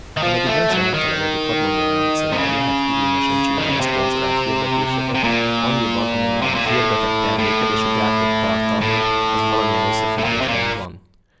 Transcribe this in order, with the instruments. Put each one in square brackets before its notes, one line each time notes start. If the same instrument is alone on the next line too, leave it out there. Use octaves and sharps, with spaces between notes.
[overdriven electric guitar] D#3
F3
A3
F#3
D#3
C3
C#3
D#3
C#3
C3
C3
A#2
C3
A#2
A2
A2
A2
A2
A#2
C3
A#2